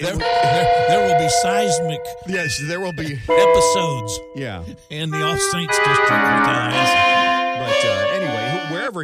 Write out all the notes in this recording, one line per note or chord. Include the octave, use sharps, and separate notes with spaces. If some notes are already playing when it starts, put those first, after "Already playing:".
A#4 B4 F5
A6 D#7 E7
D#4 B4 E5 B5 C7 F#7
G4
G4 G#4 D#5 B5 D#6 F#6
G#3 C#4 D#4 D5 F#5
C4 F4
C#5 D5
D4 F#5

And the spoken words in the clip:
there, will, there, there. will be seismic. Yes, there will be episodes. Yeah, in the All Saints district of Tallahassee. But uh, anyway, wherever